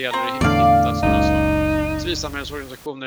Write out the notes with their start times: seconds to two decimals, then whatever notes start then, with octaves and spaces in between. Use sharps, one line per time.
0.11 C4 A#5
0.41 E2 A2 D3 D5 F5
1.03 F#1 C#2 D#4